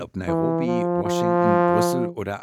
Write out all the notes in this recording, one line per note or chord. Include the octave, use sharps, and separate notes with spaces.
E3
F3
F3